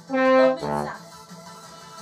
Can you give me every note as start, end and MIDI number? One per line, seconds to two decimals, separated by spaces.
0.12 0.48 60
0.61 0.82 38